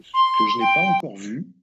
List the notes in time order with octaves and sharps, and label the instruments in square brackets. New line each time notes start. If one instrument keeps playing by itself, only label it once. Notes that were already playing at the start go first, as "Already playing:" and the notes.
[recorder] C6
G5